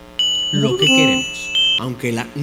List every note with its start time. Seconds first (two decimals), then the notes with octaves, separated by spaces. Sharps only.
0.19 F#7
0.53 G3
0.61 A3
0.70 F#4
0.78 G4
0.82 F#7
0.87 C4 E7
1.55 G7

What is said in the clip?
lo que queremos, aunque